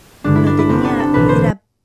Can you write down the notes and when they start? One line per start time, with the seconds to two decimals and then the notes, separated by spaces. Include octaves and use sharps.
0.24 G1 G2 D3 D4
0.36 E4
0.46 D4
0.59 E4
0.69 G1 G2 D3 C4
0.85 D4
1.00 A4
1.14 B1 A2 E3 B4
1.29 C5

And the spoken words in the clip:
no tenía, era,